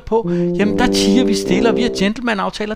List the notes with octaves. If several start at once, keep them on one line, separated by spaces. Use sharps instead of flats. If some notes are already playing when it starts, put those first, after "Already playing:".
F3
G2
C2